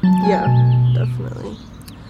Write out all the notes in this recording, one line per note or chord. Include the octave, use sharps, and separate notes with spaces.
F#3 A5
A3 G#5
A5
B2